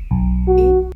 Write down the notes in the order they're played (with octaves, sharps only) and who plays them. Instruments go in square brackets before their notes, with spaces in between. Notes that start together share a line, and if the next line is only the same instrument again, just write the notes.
[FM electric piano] B1
[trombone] F#4